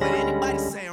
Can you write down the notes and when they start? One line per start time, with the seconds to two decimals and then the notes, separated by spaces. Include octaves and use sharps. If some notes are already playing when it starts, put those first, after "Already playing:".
0.01 D3 G3 G#3 C#4 B5 A#6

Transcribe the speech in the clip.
what anybody's saying